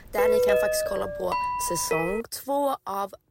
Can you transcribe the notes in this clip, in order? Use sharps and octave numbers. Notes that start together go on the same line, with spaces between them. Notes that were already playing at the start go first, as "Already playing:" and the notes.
B4
D#5
D5
B5
A#4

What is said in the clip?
Där ni kan faktiskt kolla på säsong två av